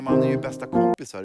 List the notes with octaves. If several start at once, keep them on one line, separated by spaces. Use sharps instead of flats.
C3 D#3 C4
F3 A#3 F4